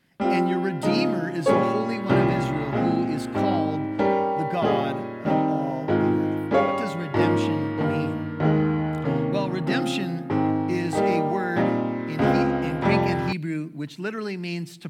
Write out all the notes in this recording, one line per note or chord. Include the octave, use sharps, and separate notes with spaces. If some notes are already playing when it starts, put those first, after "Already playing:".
G3 C4 F4
C#3 F3 G#3 D#4
A#2 G3 C#4 G#4 C#5
C2 A#2 G3 C#4 F4
A#2 G#3 C4
G#2 G3 C4
G3 C#4 G4 A#4
A#2 G3 C#4 G#4 D#5
D#3 G3 C4 D#4
G#2 D#3 G#3 C4 F4
G3 C#4 G#4 C#5 F5
G#2 F3 A#3 C#4 F4
G2 D#3 A#3
D#2 D#3 G#3
C3 D#3 A#3 C#4
C#3 F3 C4
G#2 D#3 G#3 C4
G3 A#3 D#4 G4
A#2 G3 C4 D#4
C#2 C#3 G#3 C4 F4
F2 C3 G3